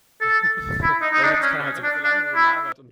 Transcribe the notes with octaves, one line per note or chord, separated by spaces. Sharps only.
A4
E4
D#4
D#4
D4
C#4
D4
D4
E4